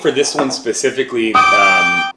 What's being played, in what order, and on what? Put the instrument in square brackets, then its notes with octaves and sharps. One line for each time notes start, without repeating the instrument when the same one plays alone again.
[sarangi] G5 [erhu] D6 [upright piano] D#6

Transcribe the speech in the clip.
for this one specifically, um,